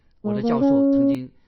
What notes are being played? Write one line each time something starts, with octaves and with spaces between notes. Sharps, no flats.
G#3
A#3
C#4